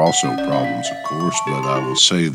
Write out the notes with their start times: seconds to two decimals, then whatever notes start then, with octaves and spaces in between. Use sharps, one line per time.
0.06 F#5
0.24 C#4
0.38 D5
0.52 F5
0.64 B6
0.86 E5
1.06 C#6
1.20 C#6
1.34 A5
1.47 G4
1.63 C6
1.76 E4